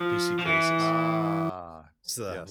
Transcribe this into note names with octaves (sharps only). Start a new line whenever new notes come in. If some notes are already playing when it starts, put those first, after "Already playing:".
Already playing: F3
F3
E3